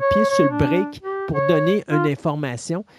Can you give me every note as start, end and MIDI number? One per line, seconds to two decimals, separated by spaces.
0.01 0.25 73
0.30 0.50 73
0.50 0.91 62
1.03 1.26 67
1.35 1.73 73
1.90 2.05 65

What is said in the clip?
pied sur le break pour donner une information.